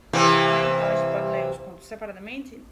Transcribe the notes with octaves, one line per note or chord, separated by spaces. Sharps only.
C3 E3 A#3